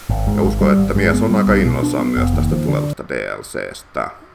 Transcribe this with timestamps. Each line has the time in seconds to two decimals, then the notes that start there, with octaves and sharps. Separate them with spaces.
0.09 G#1
0.27 G#2
0.44 G#1
0.61 G3
0.78 G#1
0.95 G#2
1.13 B3
1.30 G3
1.47 B1
1.65 B2
1.83 D4
1.99 B3
2.16 F1
2.33 D#2
2.52 F3
2.68 D3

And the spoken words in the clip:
Ja uskon, että mies on aika innoissaan myös tästä tulevasta DLCstä.